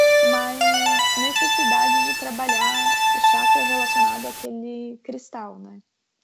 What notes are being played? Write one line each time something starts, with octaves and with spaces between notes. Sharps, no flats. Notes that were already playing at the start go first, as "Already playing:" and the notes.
Already playing: D5
F5
F#5
A5
B5
A5
A5
B5
A5
A5
A5